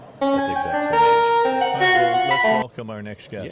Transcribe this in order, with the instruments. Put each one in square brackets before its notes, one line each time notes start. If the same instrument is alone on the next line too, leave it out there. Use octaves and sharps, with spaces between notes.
[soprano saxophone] C#4
G#5
G5
D4
A#4
C4
F#5
F#4
F4
F#5
B5
A3